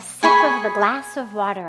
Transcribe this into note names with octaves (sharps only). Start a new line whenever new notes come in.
G#4 G#5 B5 C#6